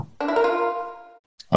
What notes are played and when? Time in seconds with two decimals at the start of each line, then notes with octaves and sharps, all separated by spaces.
0.20 D4
0.28 E4
0.36 A#4
0.44 F4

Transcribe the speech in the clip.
I